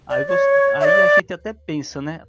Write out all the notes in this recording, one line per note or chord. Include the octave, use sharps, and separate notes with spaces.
D5
C#5
E5
D5